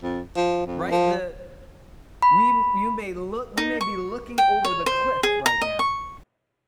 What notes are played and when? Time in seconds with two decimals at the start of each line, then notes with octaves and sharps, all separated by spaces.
0.02 F2
0.36 F3
0.66 F2
0.91 F3
2.22 B5
3.58 D#4
3.81 C#6
4.38 G5
4.65 C#5
4.86 C5
5.23 G#4
5.46 A#5
5.61 D#5
5.79 C#6